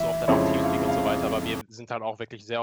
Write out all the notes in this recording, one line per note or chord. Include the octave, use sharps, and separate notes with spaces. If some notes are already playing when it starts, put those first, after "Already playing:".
Already playing: E3 E5
F2 C#3 F3 G#3 E4 C#5
F5
F5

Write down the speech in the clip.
so oft dann auf Teamspeak und so weiter, aber wir sind halt auch wirklich sehr